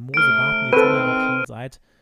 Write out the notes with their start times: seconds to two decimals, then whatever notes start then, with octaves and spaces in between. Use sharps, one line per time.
0.14 C3 A3 F6 D7
0.73 D#3 C4 A4 B4 D#7